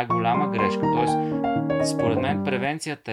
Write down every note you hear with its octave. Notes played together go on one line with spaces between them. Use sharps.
F3 C#6
G3 C6
A#3 C6
D#3 A#5
G#5
A#3 G5
C#4
F5
D#3
C#5
C#4 D#5
C#5
G2
C5
G3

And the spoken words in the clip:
е голяма грешка. Тоест, според мен превенцията